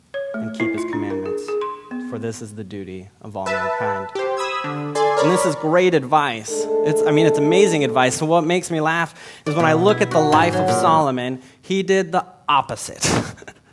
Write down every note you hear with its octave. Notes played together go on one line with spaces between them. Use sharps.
C#5
A3
E4
F4
D4
A#4
G#4
G#4
C6
B3
B4 E5 A5
G4 C5
B5 D#6 E6 G#6
D3
A4 D5 G#5 C6
A#4 C#5 D5 B5
G#3 A3 D4 A4
D5
B2
E4
F#4
G#2
F#3
A#2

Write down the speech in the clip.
and keep his commandments, for this is the duty of all mankind. And this is great advice. It's, I mean, it's amazing advice. So, what makes me laugh is when I look at the life of Solomon, he did the opposite.